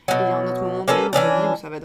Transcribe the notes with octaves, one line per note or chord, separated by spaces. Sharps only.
B2 F#3
A#3 C#4 A4 B4
E3 B3 C#4 D4